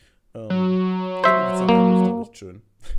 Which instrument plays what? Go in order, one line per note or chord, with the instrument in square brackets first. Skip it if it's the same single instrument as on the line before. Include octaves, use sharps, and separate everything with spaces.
[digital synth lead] F#3
[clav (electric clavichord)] C5 E5
A#3